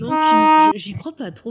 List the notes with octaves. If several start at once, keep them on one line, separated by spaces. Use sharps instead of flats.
D#4